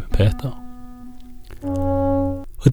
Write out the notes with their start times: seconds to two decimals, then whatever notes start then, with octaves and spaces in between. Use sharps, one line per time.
0.12 B3
1.64 F#2 C#4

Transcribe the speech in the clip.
Peter. Og